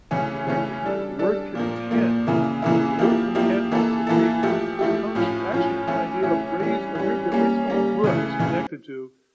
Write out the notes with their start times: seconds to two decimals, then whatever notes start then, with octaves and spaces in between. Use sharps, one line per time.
0.11 C#3 E3 A3 C#4
0.47 C#3 E3 A3 C#4
0.83 G3 D4 A4
1.19 G3 D4 A4
1.55 A#2 F3 A#3
1.91 A#2 F3 A#3
2.27 C#3 E3 A#3 E4
2.62 C#3 E3 A#3 E4
2.99 F3 A#3 E4 G4
3.35 F3 A#3 E4 G4
3.72 E3 A#3 E4 A4
4.07 E3 A#3 E4 A4
4.43 F3 A3 E4 G4
4.79 F3 A3 E4 G4
5.15 A2 F3 C#4 F4
5.51 A2 F3 C#4 F4
5.87 E3 A3 C#4 E4
6.23 E3 A3 C#4 E4
6.60 E3 G3 C#4
6.95 E3 G3 C#4
7.32 G3 A#3 C#4
7.68 G3 A#3 C#4
8.04 C#3 E3 A3
8.39 C#3 E3 A3